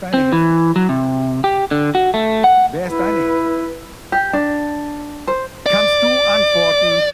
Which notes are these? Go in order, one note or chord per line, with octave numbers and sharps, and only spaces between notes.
C4
E3
F#3
C3
G4
D3
F#4
A3
F#5
E4 B4
G4
D4
C5
D5